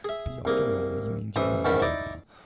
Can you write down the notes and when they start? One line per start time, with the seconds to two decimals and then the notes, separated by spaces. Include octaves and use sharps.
0.05 G#4 E5
0.45 C2 A#3 G#4
1.36 A1 E3 C5 E5 D#6
1.65 E2 G#2 D#3 C#4 C5 B5
1.82 D#4 E4 D5